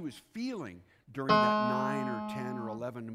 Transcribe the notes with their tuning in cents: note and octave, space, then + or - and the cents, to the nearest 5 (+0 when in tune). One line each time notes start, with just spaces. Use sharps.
G#3 +35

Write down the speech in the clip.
was feeling during that nine or 10 or 11